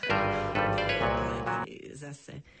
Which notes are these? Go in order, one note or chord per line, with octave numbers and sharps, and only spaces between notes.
B4
G#1 G2 D3 G3 A#4 C5
G#1 G2 D3 G3 A4 B4
C5 D5
B4 C#5
C2 A#2 F#3
A#2 F#3